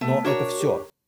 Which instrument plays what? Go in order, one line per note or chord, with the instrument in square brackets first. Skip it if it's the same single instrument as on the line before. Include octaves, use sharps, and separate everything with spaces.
[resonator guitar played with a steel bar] A3 [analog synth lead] B3
[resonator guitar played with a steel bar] D4 A#4 C#5 [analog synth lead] F#4
[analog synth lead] G4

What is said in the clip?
Но это все.